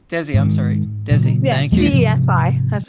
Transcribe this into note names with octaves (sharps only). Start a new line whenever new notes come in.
G#2 D#3
A#2 C#3 F#3
D#2 F3 G#3 A#3
G#2 C3 E3 F3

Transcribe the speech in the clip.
Desi. I'm sorry. Desi. Yes, Thank you. DESI. That's